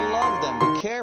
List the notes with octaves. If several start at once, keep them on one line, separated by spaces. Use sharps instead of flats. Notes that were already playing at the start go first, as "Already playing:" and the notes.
Already playing: D#2 D#3 A#5
C6
D#3 C6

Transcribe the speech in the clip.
love them, to care